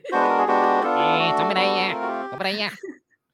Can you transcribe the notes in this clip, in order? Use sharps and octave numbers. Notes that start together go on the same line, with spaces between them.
G#3 B3 D4 F#4 C5
B4
A#4
G#4
G#3 B3 D4 F#4 G4
B3 D4 F4 A4
A3 D4 F#4
G3 B3 D4 F#4
A3 C4 F4 A#4
F#4
G4